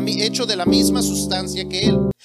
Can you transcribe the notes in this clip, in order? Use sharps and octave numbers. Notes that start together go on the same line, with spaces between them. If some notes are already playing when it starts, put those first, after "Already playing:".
Already playing: C3 G3 C4 D#4
D2 D3 G3 D4
D2 C3 G3 C4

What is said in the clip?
hecho de la misma sustancia que él.